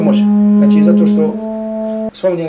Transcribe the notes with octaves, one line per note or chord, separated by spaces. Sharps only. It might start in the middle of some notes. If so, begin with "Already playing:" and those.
Already playing: G#3
A3